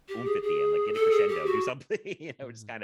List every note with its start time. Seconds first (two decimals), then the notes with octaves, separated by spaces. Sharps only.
0.09 G4
0.25 G#4
0.43 G#4
0.94 A4
1.11 G#4
1.28 G4
1.46 F#4